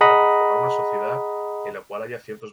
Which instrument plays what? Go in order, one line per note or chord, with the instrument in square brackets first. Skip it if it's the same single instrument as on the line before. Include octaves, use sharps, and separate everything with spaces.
[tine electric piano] G#4 D#5 F#5 A#5 B5 D#6